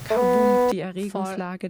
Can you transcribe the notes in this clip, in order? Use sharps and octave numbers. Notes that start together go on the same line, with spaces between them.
A3
B3